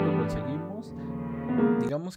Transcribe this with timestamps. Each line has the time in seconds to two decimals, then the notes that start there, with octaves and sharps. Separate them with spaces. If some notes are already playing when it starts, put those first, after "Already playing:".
Already playing: G2 E3 G3 A3 B3 D4
0.83 D#2 C#3 F3
1.49 B3
1.58 G#3 A#3